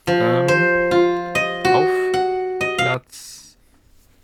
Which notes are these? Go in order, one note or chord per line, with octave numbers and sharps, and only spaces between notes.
F3
C5
F4
D#5
F#4
F#5
D#5
F5